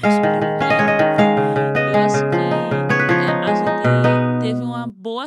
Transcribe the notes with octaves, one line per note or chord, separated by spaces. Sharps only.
G#3 F5
D#3
D#3
C#4 F5
D#5
G#3 C#5
D#5
D#3
G#3 F5
C#3
C#3
B3 D#5
G#3
C#3
F3
D#4
C#3
B3 C#5
B4
F3 C#5
D#4
G#3
D#4
B2
B3 D#4